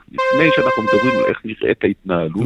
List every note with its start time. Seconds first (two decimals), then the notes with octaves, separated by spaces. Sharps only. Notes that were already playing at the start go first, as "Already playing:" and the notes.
0.18 C5
0.87 C5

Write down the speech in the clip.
לפני שאנחנו מדברים על איך נראית ההתנהלות...